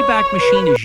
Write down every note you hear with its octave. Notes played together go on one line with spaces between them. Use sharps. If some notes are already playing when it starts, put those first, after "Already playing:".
Already playing: C#5
B4